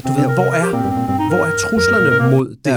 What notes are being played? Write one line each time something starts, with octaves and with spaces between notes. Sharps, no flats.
C3 C4
C4
A#4
A#4
A#4
G4
A#2 C4
G2
C4
A#2
G2 C4
D#4
A#4
F2 A#4
G2
A#2
C3 A#4
A#3